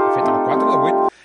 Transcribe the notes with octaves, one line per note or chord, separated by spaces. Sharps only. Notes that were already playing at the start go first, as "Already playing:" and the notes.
Already playing: D#4 F4 G4 A4
A3 C4 D#4
G3 C4 F4
G3 C4 F4